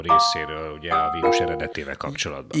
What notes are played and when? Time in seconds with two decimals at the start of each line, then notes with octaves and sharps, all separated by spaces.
0.09 E5 F5 A#5 D6
0.91 F#5 D#6 E6
1.23 F4 A#4 F5 G5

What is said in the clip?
részéről, ugye a vírus eredetével kapcsolatban.